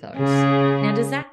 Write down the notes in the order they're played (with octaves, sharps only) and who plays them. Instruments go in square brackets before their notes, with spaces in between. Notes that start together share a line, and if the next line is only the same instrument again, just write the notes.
[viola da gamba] C#3 G#4